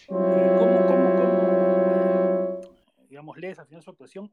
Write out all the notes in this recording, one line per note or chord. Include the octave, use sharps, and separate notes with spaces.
F#3 G3 C4 E4 F4 C#5